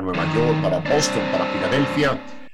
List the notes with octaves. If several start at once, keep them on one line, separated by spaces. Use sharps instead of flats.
F#2 D#3
C4 D4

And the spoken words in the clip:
Nueva York, para Boston, para Filadelfia,